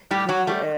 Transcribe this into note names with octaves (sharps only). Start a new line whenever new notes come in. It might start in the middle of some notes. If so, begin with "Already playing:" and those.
A2 G3 G4
F#3 F#4
G3 A3